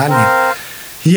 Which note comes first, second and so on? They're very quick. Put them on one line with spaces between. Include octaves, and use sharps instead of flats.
C4 A#4 C5 F5